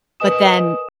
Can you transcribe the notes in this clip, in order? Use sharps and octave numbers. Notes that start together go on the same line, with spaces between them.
A#4 B4 D#5 G#5 D#6 E7